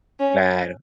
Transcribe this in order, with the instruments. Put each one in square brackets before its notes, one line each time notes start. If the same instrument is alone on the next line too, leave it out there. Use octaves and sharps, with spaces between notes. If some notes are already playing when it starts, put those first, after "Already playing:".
[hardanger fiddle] C#4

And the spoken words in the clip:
Claro.